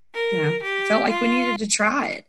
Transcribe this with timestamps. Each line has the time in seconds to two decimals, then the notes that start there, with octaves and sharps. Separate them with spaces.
0.13 A#4
0.61 G4
1.08 F4